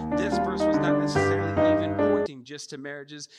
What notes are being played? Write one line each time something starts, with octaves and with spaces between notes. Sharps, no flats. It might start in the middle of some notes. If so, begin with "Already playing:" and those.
Already playing: D#2
D4
G3 F4
D#4
D3
D4
G2 G4
G2 D#4
G#3 D4